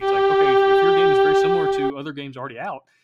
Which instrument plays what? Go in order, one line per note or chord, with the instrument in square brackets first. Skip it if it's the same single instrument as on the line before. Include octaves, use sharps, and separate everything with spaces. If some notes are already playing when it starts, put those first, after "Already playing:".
Already playing: [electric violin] G4